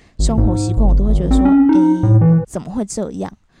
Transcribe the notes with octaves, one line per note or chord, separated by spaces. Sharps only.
G#1
G#2
G1
G#1
C4
C#4
D#4
A2
E3